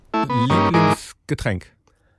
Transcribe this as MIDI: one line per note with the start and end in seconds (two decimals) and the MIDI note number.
0.14 0.24 57
0.14 0.24 64
0.30 0.45 59
0.50 0.69 43
0.50 0.69 58
0.50 0.69 61
0.50 0.69 63
0.74 0.93 44
0.74 0.93 52
0.74 0.93 56
0.74 0.93 63
0.74 0.93 70
0.74 0.93 86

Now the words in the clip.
Lieblingsgetränk?